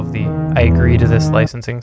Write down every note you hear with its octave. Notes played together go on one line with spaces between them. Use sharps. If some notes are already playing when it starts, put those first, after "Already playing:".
Already playing: E2 C#3
D#3
E2 G#2 E3
D#3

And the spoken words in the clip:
of the I agree to this licensing